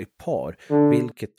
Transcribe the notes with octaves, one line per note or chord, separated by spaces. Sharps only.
D3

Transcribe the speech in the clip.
i par, vilket